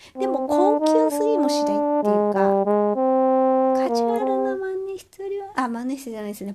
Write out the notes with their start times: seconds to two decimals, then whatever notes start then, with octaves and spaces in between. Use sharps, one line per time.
0.17 C4
0.48 D4
0.80 D#4
1.10 D4
2.03 G#3
2.34 G3
2.66 G#3
2.96 C4
3.88 A#3
4.20 C4